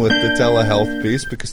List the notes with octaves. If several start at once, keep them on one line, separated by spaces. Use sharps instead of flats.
A#3 D4 G6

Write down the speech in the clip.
with the telehealth piece because